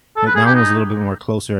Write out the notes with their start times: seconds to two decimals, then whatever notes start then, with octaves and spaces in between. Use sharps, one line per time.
0.16 A4
0.26 B4
0.35 G#4
0.45 G4
0.55 D#4